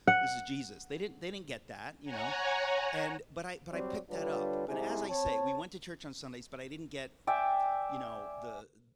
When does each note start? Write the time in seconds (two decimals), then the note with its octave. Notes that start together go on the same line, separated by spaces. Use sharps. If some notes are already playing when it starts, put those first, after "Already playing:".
0.08 F#5
2.04 C#5 F#5 G#5 A#5
3.71 F#3 G3 C4 D5
4.10 D3 G3 D4 F4 B4 C#5
4.68 C2 G#2 C3 E4 G#4 G#5
5.09 C4 C#5 A5
7.27 D5 E5 G5 G#5